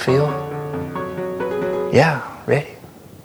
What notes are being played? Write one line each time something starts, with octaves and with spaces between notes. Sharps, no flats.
F2 C#5
D5
D3 C#5
D3
F2
F#3 C#5
F#3
F#3 B4
G#4
F#3
G#4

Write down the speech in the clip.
filled? Yeah, ready.